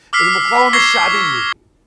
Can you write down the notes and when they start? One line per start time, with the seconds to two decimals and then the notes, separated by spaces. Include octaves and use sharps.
0.13 D6 E6 F6 B6 C7
0.73 C#6 E6 G#6 A#6 C7 G7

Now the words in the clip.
المقاومة الشعبية